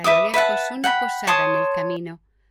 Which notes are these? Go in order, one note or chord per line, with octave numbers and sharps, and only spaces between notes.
B4 E5 D6 D#6
B4 E5 F#5 A5
F#5 G5 A#5 B5
C#5 A5 C6 D#6